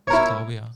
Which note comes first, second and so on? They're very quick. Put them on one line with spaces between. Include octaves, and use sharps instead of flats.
C#5 A#4 E4